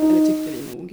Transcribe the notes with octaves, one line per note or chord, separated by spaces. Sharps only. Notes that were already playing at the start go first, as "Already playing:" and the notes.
Already playing: D#4